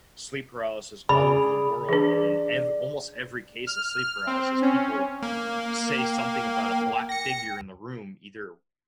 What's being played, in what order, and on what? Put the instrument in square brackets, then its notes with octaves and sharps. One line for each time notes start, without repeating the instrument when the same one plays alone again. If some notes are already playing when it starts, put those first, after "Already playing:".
[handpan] C#3 G#4 D5 [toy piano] B5
[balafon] E3 D4 [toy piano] G#4 B4 [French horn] D5
[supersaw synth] F6
C4
C#4
[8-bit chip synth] A#3
[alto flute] G5
[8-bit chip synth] A#6 C#7